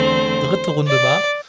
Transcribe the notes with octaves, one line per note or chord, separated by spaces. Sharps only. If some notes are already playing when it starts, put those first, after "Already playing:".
Already playing: E2 D3 A3 C4 C5
D5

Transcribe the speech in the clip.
Dritte Runde war,